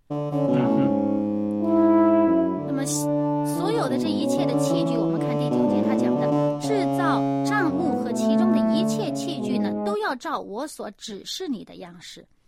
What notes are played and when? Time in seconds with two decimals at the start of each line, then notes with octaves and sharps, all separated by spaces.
0.10 D3
0.31 D3 C#4
0.48 B2
0.63 A2
0.80 G#2
1.62 E4
2.27 F#2
2.58 D3
2.90 D4
3.55 E3
3.72 D3
3.88 B2
4.05 G#2
4.20 B2 C#4
4.37 D3
4.53 D3
4.70 E3
4.85 E3
5.17 D3
5.50 B2 D4
5.67 G#2
5.83 A2
5.98 B2
6.16 D3
6.31 D3
6.64 C#3
7.45 C#4
7.69 F#2
7.77 B3
7.83 G#2
7.97 A2
8.10 B2 A3
8.34 C#3
8.42 B2
8.58 A2
8.74 D3
9.07 C#3
9.39 B2 G#3
9.56 G#2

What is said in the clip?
服装。那么。所有的这一切的器具，我们看第九节，他讲的制造帐幕和其中的一切器具呢，都要照我所指示你的样式。